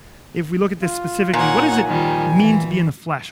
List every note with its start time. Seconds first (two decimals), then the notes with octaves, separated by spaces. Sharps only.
0.82 F4
1.33 A#2 D#4 C#5 F#5 G#5
1.88 D#3 F3 G3
2.35 E3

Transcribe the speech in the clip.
if we look at this specifically. What does it mean to be in the flesh?